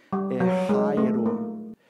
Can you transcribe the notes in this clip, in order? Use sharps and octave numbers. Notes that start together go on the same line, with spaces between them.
G3
F#3
G#3
A3
A#3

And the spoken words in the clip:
é rairo.